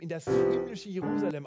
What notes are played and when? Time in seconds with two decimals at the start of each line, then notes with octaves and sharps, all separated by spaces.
0.27 C2 C3 F3 B3
1.02 D3 G#3 D4